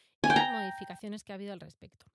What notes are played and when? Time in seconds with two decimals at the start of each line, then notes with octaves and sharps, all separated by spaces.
0.24 G#5
0.30 G5
0.36 A#5